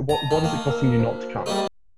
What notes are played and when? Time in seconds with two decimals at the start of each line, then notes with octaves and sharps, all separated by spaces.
0.09 D#5 A5 A#5
0.31 D#3
0.44 A#3
0.70 A#4 A#5
0.99 D#4 F#4 C5
1.46 G3 A#3 D#4 G4 G#4 A#4